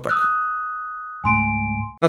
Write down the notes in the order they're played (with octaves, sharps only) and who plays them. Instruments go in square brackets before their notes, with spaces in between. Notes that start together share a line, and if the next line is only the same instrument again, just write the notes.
[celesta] D#6 E6 F#6
[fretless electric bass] C#2 G#2 A3 [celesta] G#5 C6 D7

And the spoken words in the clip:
tak. Na